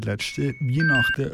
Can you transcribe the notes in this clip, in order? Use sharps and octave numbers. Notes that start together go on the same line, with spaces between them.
C#7
G6
F7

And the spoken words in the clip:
letzte Weihnachten